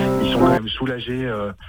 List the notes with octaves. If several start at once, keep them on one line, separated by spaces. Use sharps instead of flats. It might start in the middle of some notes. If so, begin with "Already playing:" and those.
Already playing: C3 G3 C4
C3 F3 C4 F4